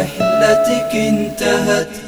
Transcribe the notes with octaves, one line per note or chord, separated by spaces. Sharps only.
E5